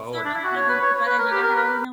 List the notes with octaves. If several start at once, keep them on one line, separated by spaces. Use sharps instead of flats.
E4
D4
E4
F#4
C#5
B4
C#5
C#5
B4
A#4
G4
A#4
B4